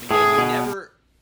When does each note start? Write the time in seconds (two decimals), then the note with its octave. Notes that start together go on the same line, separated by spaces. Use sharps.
0.11 A2 G#4
0.38 B2